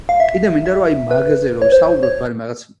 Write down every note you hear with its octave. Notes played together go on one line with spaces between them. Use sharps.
F5
E5
E5
B4
C#5
C5
C#5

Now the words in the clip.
კიდე მინდა რომ აი მაგაზე რომ საუბრობთ, მაგრამ რაღაც